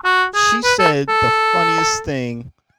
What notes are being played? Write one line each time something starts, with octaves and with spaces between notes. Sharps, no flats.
F#4
G#4
B4
A4
A4